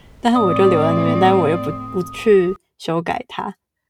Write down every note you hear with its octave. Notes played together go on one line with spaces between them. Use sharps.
A2 C4 D5 D#6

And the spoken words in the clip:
但是我就留在那边，但是我又不不去修改它。